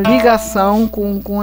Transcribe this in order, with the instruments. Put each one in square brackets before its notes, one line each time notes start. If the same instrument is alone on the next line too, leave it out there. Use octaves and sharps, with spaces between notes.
[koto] A3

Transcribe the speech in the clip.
ligação com, com